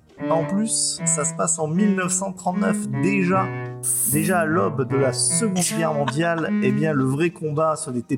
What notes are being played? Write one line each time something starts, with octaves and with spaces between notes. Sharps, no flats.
D3
E3
F#3
G#3
C#3
B2
G#2
A2
B2
E3
A3
G#3